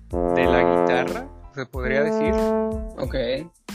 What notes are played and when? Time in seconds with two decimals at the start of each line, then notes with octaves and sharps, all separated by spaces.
0.14 F2
1.85 A3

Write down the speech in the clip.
de la guitarra, se podría decir. Ok.